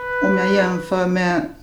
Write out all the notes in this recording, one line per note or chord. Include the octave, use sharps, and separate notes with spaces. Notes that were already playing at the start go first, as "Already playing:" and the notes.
Already playing: B4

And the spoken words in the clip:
om jag jämför med